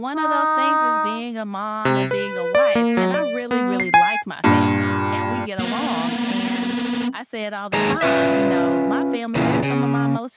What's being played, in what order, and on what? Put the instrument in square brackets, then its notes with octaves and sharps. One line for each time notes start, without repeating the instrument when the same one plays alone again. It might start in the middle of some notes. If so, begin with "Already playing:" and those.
[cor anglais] D#4
[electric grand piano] C3
B4
D5
A#3
F#3
D5
B3
C7
G#5
[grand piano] G2 A#2
[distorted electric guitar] A#3 B3
[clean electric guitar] D#2 G#3 G#4 A4 A#5
C#4 F4 B4 E5
E2 A#2 C#3 E3
C#3